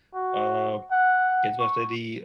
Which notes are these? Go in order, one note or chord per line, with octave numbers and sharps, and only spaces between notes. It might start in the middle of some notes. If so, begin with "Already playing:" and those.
F#4
F#5
C#6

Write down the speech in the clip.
uh, keď sme vtedy